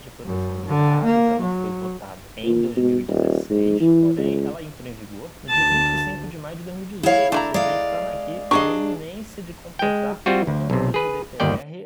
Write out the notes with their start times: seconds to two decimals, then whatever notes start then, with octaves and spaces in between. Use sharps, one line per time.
0.25 F#2
0.66 D3
1.04 A#3
1.41 F#3
2.44 A#2
2.77 B2
3.09 D#1
3.50 G#2
3.81 E3
4.18 C#2
5.49 D2 A5
7.03 E4 G#4 C#5 F5
7.32 A3 D4 E4 A#5
7.54 G#3 D5 F5
8.51 D4 G4 G#4 D#5 A#5 C#6
9.79 G#3 G5
10.26 G3 C4 F4 F#4
10.47 D2
10.70 B1 C3
10.94 G#4 B4
11.40 G1 D#2 D#3 D5 G5